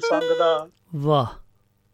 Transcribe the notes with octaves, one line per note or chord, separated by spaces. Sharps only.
A#4
D#4
B4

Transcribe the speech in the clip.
ਸੰਗ ਦਾ। ਵਾਹ।